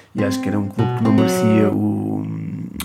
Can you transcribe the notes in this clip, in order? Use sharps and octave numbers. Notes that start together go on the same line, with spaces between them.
C4
B2
C4
F#3